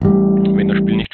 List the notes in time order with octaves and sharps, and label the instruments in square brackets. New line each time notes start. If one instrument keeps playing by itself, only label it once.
[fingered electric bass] A1 G3